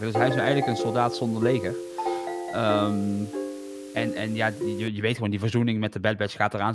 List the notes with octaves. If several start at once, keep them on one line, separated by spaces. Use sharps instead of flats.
D4 F4 A4 C5 G5
D5
F5
G5
F4 A4 C5
F4 A4 C5
A5
F4 A4 C5 G5
F5
F5
D4 A4 C5 F5
D4 G4 C5
D4 A4 C5
F4 C5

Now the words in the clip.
Dus hij is nu eigenlijk een soldaat zonder leger. Ehm, en, en ja, je, je weet gewoon, die verzoening met de Bad Batch gaat eraan